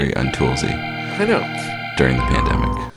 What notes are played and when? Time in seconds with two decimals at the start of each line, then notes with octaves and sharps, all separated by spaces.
0.23 A#2 D#3 F5 G5
2.18 A#1 G2 B3 C6